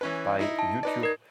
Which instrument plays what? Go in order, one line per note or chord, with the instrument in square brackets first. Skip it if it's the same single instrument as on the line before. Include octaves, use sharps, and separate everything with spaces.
[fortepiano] E3 C#4 B4
D#4 E4 D#5
[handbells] A5
[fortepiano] D#4 B4 D5
[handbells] A#4 G#6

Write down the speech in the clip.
bei YouTube